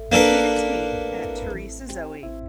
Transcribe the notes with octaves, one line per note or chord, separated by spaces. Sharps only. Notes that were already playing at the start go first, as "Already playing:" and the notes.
A#3 D4 A4 B4